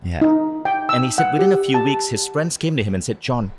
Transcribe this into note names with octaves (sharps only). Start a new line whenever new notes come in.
D#4
G5
E6
F#5
G4
A5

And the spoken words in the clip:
Yeah. And he said within a few weeks, his friends came to him and said, John,